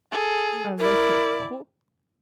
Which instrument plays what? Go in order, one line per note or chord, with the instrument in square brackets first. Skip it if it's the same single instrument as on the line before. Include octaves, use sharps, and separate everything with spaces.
[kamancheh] G#4 A4
[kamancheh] E4 D5 [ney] A#4